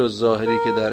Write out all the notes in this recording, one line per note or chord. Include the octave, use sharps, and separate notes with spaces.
A#4